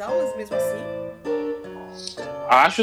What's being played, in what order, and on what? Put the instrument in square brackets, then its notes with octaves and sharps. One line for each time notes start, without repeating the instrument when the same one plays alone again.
[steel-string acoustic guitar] G#3 C5 A#5
A2 E3 C5 D5
D4 G4 A4 A#4 C#5
F#3
C#3 A4 D5